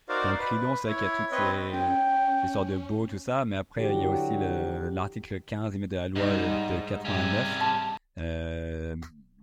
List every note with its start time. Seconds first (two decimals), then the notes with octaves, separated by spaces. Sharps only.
0.09 D#4 F#4 A#4 C5 D5 F5
0.38 B4
0.87 E4 C#5
1.31 C4 B4 C#5 D#5
1.74 C#4 G5
3.77 D3 E3 F#3 F#4 G4
6.16 G#2 G3 D#4
7.05 G#2 C3 G3 C#4
7.60 A5 C6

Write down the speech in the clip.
dans le Cridon. C'est vrai qu'il y a toutes ces, ces sortes de beaux, tout ça. Mais après, il y a aussi l'article 15 de la loi de 89 euh,